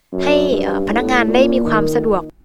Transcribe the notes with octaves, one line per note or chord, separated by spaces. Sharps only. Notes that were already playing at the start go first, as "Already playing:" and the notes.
F#2
G2
A2
A#2
D#3